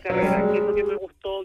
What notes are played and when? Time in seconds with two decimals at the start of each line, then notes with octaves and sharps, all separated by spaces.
0.10 F#3
0.22 G3
0.35 G#3